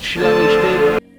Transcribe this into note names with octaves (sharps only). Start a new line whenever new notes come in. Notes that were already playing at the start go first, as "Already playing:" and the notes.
D3 F3 A3 C4 F4 A5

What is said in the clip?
Și la niște